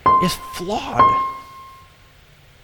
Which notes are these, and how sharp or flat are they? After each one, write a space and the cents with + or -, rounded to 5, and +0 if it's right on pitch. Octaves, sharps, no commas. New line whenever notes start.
C6 -5
C6 +30